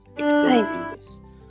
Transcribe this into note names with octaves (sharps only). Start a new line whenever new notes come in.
D4
E4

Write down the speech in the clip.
行くといいです。